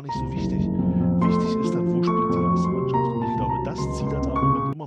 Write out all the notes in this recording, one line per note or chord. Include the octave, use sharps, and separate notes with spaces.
A#5
C2
F#1
F#1
F2
F2
A3 C6
A3
F3
F3
A3 C#6
F2
C#6
F#3
C6
C3
A#3 A#5
A#2
A5
C2
A#5
F#3
C#2 C6
C#2
C6
C#3
C#6
C#3